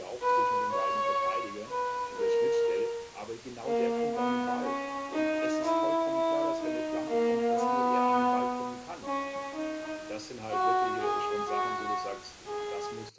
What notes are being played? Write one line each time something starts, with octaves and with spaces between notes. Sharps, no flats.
B4
C#5
B4
A#4
A#3
B3
C#4
D#4
E4
E4
D#4
A#3
B3
C#4
D#4
F#4
G#4
F#4
G#4